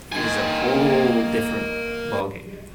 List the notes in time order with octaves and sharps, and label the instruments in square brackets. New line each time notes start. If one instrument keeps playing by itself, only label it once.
[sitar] G2 D#3 [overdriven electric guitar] A#3 G#5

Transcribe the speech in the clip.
is a whole different ballgame.